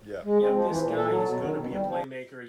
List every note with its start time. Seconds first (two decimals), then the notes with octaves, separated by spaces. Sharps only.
0.25 G#3
0.41 C4
0.53 F3
0.69 E3
0.83 A#2
0.97 A4
1.09 F#3
1.25 B2
1.43 D#3
1.57 B2
1.71 G3
1.87 F3